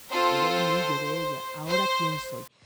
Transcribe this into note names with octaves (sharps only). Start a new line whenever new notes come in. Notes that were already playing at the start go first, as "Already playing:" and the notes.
C4 F4 A4 C5
C5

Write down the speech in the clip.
ella de mí, yo de ella. Ahora quién soy.